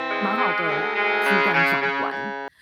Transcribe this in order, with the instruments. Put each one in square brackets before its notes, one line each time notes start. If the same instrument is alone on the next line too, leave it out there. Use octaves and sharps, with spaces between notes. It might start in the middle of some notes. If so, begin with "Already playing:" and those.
Already playing: [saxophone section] E3 C4
G#3
G#3
D2
G#3
C#3
C#3
C#3
C#3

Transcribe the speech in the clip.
蛮好的主管长官，